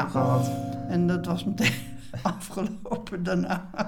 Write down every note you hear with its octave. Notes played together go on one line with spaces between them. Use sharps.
G#2 B2 F3 B3 C#4 F5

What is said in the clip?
hem gehad. En dat was meteen afgelopen daarna.